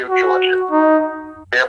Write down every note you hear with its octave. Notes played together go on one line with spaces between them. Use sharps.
F#4
D#4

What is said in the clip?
of Georgia. They're